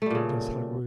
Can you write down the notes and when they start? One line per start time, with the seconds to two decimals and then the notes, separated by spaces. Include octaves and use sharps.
0.02 A3
0.06 G3
0.10 A#2
0.15 C#3